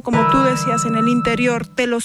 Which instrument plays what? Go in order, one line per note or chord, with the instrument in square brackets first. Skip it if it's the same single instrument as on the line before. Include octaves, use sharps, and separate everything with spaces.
[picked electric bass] D3 E3 G3 [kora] E4 A#4 B4 [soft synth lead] E6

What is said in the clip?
como tú decías, en el interior de los